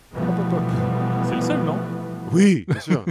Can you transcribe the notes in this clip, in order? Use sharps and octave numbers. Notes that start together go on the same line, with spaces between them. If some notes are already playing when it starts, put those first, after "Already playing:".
B2 E3 F3 G3 A3 B3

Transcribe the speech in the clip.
Hop, hop, hop. C'est le seul, non? Oui, bien sûr.